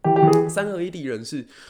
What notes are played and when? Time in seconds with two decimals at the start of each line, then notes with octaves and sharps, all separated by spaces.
0.04 E3 G4
0.16 G4
0.22 E3
0.27 G#4